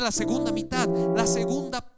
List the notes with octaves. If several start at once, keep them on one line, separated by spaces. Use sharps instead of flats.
C2 D4 E4
E3 F3 C#4 E4 F4 G4